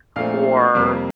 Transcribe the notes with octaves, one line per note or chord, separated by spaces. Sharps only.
A#1 A#2 A3 C4 F5
F2 C3 G3 A#3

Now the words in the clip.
or